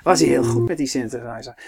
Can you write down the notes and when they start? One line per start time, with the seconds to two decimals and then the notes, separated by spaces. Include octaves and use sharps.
0.09 C4
0.20 G4
0.25 A#3 F4
0.42 A#2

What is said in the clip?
was hij heel goed met die synthesizer.